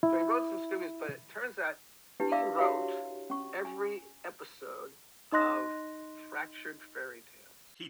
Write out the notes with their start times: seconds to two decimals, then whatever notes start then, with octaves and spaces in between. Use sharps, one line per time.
0.03 E4
2.20 D4 E4 G4 B4
2.32 D5 E5 F5 B5 D6 E6
2.58 E4 F#4 G4 C#5 E5 F5
3.30 C#4 C#6
3.65 G#5
5.32 D#4 D#5 C6 F#6 A#6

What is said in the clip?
So he wrote some Scoobies, but it turns out he wrote every episode of Fractured Fairy Tales. He